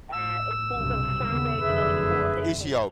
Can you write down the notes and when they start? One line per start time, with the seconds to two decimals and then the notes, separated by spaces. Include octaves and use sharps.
0.13 A2 E6
0.73 B1 G2 C3
1.29 D#2 C#3 B3
1.61 F1 F#2 D3 G#4 B4 E5